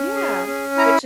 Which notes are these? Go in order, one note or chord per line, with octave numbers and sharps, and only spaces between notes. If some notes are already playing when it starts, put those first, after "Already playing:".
Already playing: C#4
G#4
C#4
E4 A#5